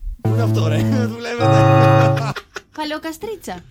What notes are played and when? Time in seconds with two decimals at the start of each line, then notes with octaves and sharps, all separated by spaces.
0.25 A2
1.40 A2 C#3 D#6